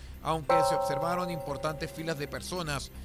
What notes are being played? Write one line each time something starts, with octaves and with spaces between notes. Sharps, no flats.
C5 C#5 G5 A#5 E6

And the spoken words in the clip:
Aunque se observaron importantes filas de personas,